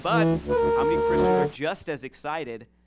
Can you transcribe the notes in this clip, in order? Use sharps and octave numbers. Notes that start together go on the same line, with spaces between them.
E3
D2
D2
B4
D2 A#4
D2
D2
D2
F#3
D3